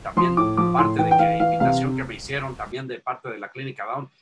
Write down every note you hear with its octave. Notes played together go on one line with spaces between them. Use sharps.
F3 C6
A2 D6
F3 D6
A2 C6
E3 G5
G5
E3 F5
E3 F5
C3 F5